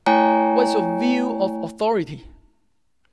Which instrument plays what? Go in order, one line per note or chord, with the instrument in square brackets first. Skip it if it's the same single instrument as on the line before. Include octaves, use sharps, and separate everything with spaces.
[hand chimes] A3 E4 C#5 G5 G#5 A#5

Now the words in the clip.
？What's your view of authority？